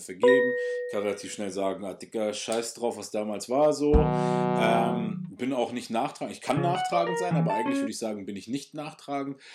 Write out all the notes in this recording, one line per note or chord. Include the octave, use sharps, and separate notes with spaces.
B4 A#6
B2 D#3 F#3
C#3
F#5
D5
A#4
E3
A5
C#4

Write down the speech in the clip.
vergeben, ich kann relativ schnell sagen, ah, dicker Scheiß drauf, was damals war so. Ähm, bin auch nicht nachtragend. Ich kann nachtragend sein, aber eigentlich würde ich sagen, bin ich nicht nachtragend.